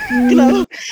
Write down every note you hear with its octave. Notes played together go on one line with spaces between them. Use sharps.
B3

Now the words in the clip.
kenapa